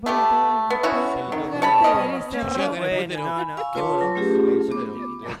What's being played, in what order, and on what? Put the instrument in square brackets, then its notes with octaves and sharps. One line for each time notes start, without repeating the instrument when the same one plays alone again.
[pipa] A3 B3 G4
B3
B3 C#4 E4 F#4
D#3
C#5 A5 B5
C4 C#4 D#5
[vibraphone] G#5 B5
F5 G#5 C#6 E6
F4 B4 C#5 A5 C6 D6
F#3
A3 C#4 F4 G4 G#4
B3 D6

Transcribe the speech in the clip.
ponen todos en el puente Sí, todos colgante, no, no, y no, se no, el no. no, no, que- No, no, que si cae el puente no, tenemos que